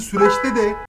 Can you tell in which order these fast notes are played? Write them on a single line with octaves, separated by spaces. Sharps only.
E6 G#5 B4